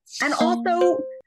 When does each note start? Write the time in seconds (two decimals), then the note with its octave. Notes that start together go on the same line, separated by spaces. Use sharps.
0.20 A#6
0.41 A#3
0.81 C5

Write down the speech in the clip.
And also,